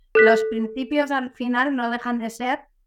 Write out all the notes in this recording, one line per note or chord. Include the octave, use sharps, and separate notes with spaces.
A4 F#6 B6